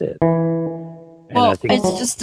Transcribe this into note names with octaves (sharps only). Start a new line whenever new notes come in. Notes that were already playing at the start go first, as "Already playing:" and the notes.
E3
G#3
F#3